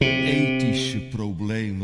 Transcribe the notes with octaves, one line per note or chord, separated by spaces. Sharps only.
C3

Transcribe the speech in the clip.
ethische probleem